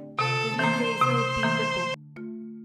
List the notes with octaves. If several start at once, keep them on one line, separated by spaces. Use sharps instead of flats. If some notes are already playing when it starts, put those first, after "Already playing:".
C3 A4
E3 A#3 C5
C3
E3 A#3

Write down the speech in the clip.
¿qué es lo que dice Dupin de Poe?